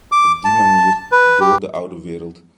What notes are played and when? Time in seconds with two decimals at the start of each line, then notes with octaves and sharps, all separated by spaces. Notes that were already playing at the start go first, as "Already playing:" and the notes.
0.12 D6
0.45 A5
1.12 B4
1.41 G4